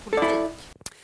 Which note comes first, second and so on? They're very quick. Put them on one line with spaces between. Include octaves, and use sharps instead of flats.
A4 D5 E4